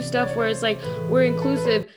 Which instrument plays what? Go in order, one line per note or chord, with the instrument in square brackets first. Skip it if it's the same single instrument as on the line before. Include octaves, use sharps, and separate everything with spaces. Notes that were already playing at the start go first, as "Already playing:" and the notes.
Already playing: [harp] C3 E3 G#3 C#4 F#4 [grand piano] D5
[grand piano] C#5
D5
C#5
C5
[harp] A2 E3 G#3 C#4 F4 [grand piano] B4
[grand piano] B4
A4
B4
C5